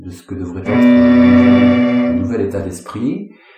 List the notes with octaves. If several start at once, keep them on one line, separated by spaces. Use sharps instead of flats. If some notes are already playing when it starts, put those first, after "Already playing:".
B2 D5